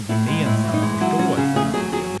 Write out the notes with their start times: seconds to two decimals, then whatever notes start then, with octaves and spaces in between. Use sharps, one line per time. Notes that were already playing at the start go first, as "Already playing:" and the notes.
0.09 A2 E4
0.28 G#3
0.46 A2 E4
0.64 E3
0.74 D#4
0.83 G#3
1.01 F#3 E4
1.19 C#4 F#4
1.37 C#3 G#4
1.56 A3 G#4
1.74 F#3 G#4
1.92 F#3 G#4